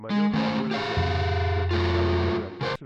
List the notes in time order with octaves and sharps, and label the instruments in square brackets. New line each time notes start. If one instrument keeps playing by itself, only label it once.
[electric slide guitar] G#3
[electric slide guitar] D#3 C#4 C5 [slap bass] A3
[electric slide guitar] G4 G#4 F5
[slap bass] F2 C#3
[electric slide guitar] F#3 A3 F4
C#3 A#4 C5